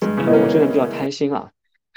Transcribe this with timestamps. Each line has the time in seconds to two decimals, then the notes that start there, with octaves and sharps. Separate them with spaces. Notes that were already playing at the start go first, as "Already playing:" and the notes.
0.02 G2 G#3
0.17 C#3 E3
0.25 B3 E4 A#4 D#5
0.33 A#3 C#4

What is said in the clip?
哎，我这人比较贪心啊。